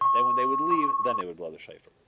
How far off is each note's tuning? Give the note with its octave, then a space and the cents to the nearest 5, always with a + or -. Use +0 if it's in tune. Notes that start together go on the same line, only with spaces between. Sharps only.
C#6 -30
C#6 +0